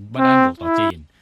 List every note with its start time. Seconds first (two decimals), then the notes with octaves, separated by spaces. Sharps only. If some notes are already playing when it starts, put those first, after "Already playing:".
0.19 C4
0.60 E4